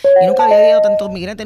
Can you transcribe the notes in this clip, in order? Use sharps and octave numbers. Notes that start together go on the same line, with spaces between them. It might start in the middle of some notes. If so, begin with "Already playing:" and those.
C#5
F#5
C5
A5
D#5